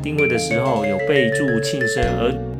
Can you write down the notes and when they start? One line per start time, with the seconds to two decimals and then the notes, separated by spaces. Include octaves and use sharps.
0.18 A4 D7
0.35 F5
0.51 C#5 C#7
0.67 F5
0.83 C#5 C7
0.99 A4 B6
1.15 C#5 A#6
1.32 A4 A6
1.48 A4 G#6
1.65 C#5
1.81 A4 A6
1.98 F5
2.14 F5
2.31 A4